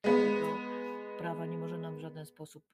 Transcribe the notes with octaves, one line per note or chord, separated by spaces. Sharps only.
G#3 B3